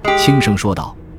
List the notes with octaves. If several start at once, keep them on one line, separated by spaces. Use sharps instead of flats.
G#3 G4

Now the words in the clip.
轻声说道